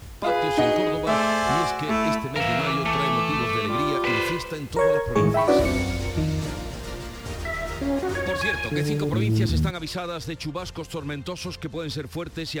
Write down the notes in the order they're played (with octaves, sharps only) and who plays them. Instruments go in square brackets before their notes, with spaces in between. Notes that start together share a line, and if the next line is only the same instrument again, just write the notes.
[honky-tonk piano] F4 B4 [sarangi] G#4
[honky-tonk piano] D#4 F#4 D#5
[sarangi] A3 [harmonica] C5 D5 G#5 [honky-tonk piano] E5
[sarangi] F#4
[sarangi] A3 [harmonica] E4
[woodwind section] E3 [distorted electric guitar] A#4 E5 [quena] F5
[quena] D6
[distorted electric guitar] A3
[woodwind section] G3 F4
[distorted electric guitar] B4 C5
[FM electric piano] A#4 C#5 G#6
A2 D#3 E3 G#3 G#4 C#6
E5 G5 B5 C#6
C#4 D4 E4 F#4 B4 D5
F#2 C4 C#7
F2 D#3
[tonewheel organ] E5
C#4
F#4
C#5
G#5
D3
A2
D#2